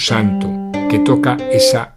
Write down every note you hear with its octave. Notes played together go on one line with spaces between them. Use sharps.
G3
D4
C4